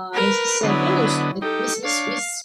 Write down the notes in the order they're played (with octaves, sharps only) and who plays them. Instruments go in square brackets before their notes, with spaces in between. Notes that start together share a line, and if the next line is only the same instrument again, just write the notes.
[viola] A#4 B4
[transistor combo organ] D3 B3 D#5 [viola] F#3 E4
[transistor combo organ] D#4 G4 [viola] A4
[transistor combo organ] D4 C#5 [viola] F5